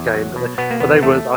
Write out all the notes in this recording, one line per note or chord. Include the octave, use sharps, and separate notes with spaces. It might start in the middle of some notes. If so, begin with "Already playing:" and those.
Already playing: E2
F#3
B2
B2 B3
A#3
E2 B3
E2 A3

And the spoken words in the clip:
game, but they but they were. I